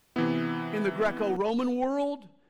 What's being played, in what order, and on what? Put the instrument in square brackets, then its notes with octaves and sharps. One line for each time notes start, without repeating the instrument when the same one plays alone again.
[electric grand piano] C3 E3 B3 E4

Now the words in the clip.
In the Greco Roman world,